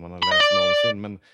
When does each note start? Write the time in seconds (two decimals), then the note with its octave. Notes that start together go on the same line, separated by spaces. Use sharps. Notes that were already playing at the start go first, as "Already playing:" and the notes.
0.23 B5
0.32 D#5
0.40 D5